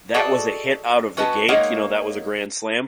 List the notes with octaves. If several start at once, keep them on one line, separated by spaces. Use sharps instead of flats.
F#4 G#4 A4 D5 D#5
C#4 F#4 B4 D#5 A5
G#3 A#3 D#4 C#5 D#5 F#5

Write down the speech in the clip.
that was a hit out of the gate, you know, that was a grand slam